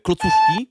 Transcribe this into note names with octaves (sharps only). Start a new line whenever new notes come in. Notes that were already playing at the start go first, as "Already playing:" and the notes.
A5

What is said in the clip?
klocuszki